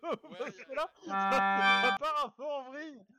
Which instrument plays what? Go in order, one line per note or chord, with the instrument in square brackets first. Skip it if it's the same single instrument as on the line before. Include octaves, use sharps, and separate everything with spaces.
[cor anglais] G3
[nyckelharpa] G5 D6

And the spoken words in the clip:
ouais, parce il y a- que là, il y a ça, même part un peu en vrille.